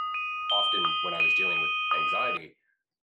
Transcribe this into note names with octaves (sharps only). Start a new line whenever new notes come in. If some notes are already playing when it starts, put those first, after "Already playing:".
Already playing: D#6
D#7
G7
D#6
D#7
D#7
D#6